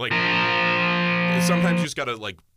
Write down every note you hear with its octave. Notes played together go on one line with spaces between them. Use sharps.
F3 A#4